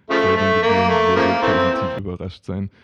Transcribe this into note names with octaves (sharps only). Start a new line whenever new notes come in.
C#3 F3 A3
A3
A#3
A3
C#3 F3 A#3
E3 A3 C4